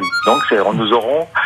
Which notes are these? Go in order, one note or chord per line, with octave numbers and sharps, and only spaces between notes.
C#6
F6
D#6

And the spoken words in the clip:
eu. Donc nous aurons